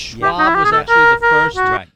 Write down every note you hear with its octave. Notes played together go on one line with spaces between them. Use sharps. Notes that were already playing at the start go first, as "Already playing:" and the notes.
G4
D#4
E4
G4
G#4
A4
A#4
A#4
F#4